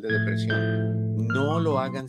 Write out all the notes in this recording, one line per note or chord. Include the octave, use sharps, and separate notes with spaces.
A2 F3 A3 G#6
A2 F3 A3 G6
A2 F3 A3
A2 F3 A3 F6
C#6
B2 F#3 A#3 D#4 C6